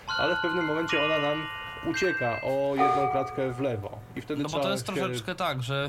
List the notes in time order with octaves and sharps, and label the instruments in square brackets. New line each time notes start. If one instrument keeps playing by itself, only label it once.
[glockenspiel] A5 C6 F6 F#6 F#7
C7
D6 A#6 D#7 F7 F#7
G6 C7 E7
[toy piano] G#4 A4 F#5 G#5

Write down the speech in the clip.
ale w pewnym momencie ona nam ucieka o jedną kratkę w lewo i wtedy No bo to jest troszeczkę tak, że